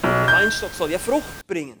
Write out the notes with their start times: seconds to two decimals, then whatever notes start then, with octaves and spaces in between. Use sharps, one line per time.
0.04 B1
0.28 G6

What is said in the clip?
Der Weinstock soll ja Frucht bringen.